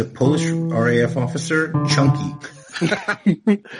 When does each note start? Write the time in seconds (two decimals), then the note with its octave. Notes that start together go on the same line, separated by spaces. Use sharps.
0.25 E3
1.74 D3
1.90 D3
2.06 D3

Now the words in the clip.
a Polish RAF officer, chunky,